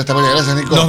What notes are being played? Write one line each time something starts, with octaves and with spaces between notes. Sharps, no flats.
F4 A#4 C5 C#6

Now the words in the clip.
hasta mañana. Gracias, Nico. Nos